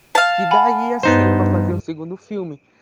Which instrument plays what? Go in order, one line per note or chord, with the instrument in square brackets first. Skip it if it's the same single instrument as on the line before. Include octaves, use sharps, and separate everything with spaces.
[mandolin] F5 A5
[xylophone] F#5 G#5 B5
[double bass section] G2 [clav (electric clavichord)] B3 D#4 C5